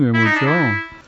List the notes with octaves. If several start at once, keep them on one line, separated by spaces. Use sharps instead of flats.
E4
D#4
D4
E4